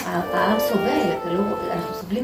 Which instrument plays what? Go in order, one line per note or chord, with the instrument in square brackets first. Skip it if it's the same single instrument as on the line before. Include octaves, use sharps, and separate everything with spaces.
[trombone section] A#2 F3 A#3 D4 A4 [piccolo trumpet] D5
[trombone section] A#2 A3 D#4 G4 [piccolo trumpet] A#4
[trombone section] A1 G2 F3 [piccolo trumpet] A4
[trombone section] D2 D3 A3